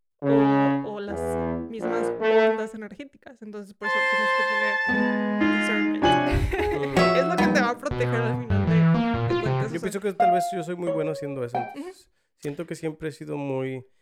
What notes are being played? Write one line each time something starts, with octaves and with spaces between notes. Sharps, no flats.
C#3
E2
A#1
A3
C5 A5 C6
G#3 B3
D#4 F4
C3 F3 D4 C#5 G#5 F#7
G#4
F3 F#4 C#5 E5
G2 A#2 B3 D#4
B2
G2
E3
A#3
A#2
F4
C3
F5
C#5
G5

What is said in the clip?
o, o, las mismas ondas energéticas. Entonces, por eso tienes que tener discernment. Mm. es lo que te va a proteger al final de, de cuentas. Yo pienso que tal vez yo soy muy bueno haciendo eso. Entonces, siento que siempre he sido muy...